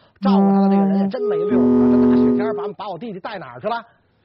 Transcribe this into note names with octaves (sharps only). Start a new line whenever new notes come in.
G3
G#4
B2